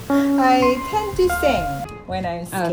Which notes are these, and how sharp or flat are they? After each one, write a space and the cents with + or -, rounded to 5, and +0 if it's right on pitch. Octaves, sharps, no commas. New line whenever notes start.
C#4 +15
C6 +10
F5 +10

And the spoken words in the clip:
I tend to sing when I'm scared.